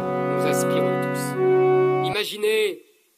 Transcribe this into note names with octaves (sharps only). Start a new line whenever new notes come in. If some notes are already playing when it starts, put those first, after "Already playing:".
Already playing: C#3 F#3 B3
C#3 F#3 D#4 F#4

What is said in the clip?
nous aspirons tous. Imaginez